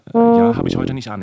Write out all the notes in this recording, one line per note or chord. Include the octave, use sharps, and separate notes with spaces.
A#3
F1